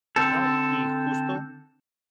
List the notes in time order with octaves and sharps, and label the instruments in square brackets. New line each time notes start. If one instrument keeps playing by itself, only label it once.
[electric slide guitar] D3 C4 A4